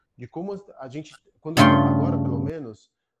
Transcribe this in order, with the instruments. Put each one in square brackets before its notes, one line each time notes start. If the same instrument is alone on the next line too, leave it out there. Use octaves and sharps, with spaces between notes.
[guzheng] G2 C#3 A3 F4 G5 C6